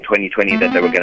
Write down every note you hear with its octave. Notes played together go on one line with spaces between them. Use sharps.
A3
B3
C4
B3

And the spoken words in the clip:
2020 that they were going